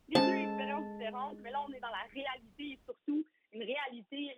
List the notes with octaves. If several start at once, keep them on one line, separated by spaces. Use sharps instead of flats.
G#3 C#4 A4 C5 A5